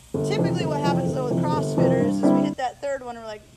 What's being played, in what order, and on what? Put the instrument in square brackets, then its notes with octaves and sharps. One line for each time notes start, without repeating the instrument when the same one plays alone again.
[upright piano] G1
F2 C3 E3
G1
F2 C3 E3
G1
F2 C3 E3
G1
F2 C3 E3
G2
D3 G3 C4 E4